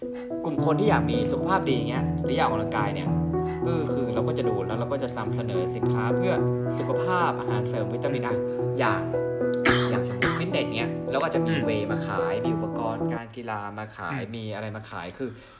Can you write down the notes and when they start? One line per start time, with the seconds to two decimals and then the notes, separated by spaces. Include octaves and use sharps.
0.02 B3
0.30 E4
0.58 D3
0.85 E2
1.14 B3
1.41 E4
1.68 D3
1.96 E2
2.24 B3
2.51 E4
2.79 D3
3.06 E2
3.33 F#4
3.62 B2
3.89 B3
4.17 B2
4.44 F#4
4.72 B2
5.00 B3
5.27 B2
5.55 F#4
5.83 B2
6.10 B3
6.37 B2
6.66 E4
6.93 B4
7.21 B3
7.48 B2
7.75 E4
8.04 B4
8.30 B3
8.59 B2
8.86 E4
9.14 B4
9.41 B3
9.69 B2
9.97 B4
10.24 E3
10.52 D4
10.80 E3
11.07 B4
11.35 E3
11.63 D4
11.89 E3
12.18 B4
12.45 E3
12.73 D4
13.00 E3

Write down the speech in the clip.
กลุ่มคนที่อยากมีสุขภาพดีอย่างเงี้ยหรืออยากออกกำลังกายเนี่ยก็คือเราก็จะดูแล้วเราก็จะนำเสนอสินค้าเพื่อสุขภาพอาหารเสริมวิตามินอะอย่างอย่างสมมติฟิตเนสเนี้ยแล้วก็จะมีอืมเวย์มาขายมีอุปกรณ์การกีฬามาขายอืมมีอะไรมาขายคือ